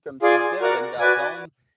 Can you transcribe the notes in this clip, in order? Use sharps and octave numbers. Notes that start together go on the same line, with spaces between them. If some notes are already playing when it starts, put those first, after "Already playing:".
F4 G#4 D5 G#5
F#4 A#4 D5 F#5
F#4 B4 D5 G#5